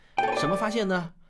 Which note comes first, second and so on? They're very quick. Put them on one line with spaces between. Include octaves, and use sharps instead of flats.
G5 A4 C#5 B4 D5